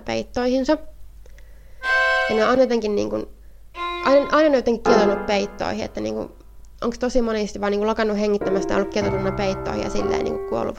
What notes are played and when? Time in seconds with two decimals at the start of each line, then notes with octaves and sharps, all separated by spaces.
1.83 C5 E5 F#5
3.75 F4
4.85 G3 G#3 B3 F4 G#4 A4
8.41 E4 F4 G4 A#4
9.01 C2 A5 C7 C#7
9.99 G4 F5 C#6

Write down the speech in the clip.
peittoihinsa. Ja ne on jotenkin niin kuin, aina, aina jotenkin kietoutunut peittoihin, että niin kuin, onko tosi monesti vaan niin kuin lakannut hengittämästä ja ollut kietoutuneena peittoihin ja silleen niin kuin kuollut,